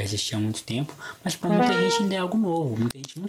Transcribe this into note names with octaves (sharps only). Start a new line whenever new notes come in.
G#3
B3
A#4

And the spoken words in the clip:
existir há muito tempo, mas para muita gente ainda é algo novo, muita gente não